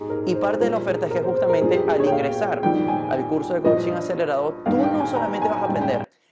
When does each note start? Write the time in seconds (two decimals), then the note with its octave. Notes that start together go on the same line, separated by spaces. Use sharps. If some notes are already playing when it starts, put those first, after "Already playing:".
Already playing: G#2 G4 G#4
0.10 A#4
0.34 C5
0.60 A#2 G3 A#4
0.85 G#4
1.10 A#4
1.23 C5
1.36 C5
1.49 A#4
1.61 G2 F3 G#4
1.74 G4
1.87 G#4
2.00 C#5
2.07 G5
2.12 F5
2.63 F2 D#3 G3 G5
2.88 G#5
3.64 G2 F3 D#5
4.66 G2 D#3 G3 F5
4.83 G5
5.00 G#5
5.16 A#5
5.42 G#5
5.67 G#2 G3 G5
5.74 G#5
5.81 G5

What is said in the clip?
Y parte de la oferta es que justamente al ingresar al curso de coaching acelerado, tú no solamente vas a aprender